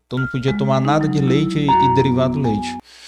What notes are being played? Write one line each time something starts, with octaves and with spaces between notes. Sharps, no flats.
F6
G#3
D#4
F#3
E4
F#2
B3
G#5